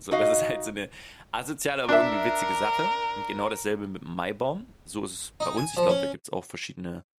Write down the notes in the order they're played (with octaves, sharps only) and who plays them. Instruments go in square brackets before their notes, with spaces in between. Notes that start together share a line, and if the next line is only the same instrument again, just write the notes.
[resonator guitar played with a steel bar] D#4 F#4 D#5 F5
[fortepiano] D4 E5 [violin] A#4
[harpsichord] D#4
G#5
F3
C#4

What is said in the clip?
So, das ist halt so eine asoziale, aber irgendwie witzige Sache. Und genau dasselbe mit dem Maibaum. So ist es bei uns. Ich glaube, da gibt es auch verschiedene